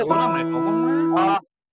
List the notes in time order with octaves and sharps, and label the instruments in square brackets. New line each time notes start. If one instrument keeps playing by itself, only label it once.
[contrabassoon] E3 [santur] E4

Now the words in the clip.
orang nih ngomong mah. Oh,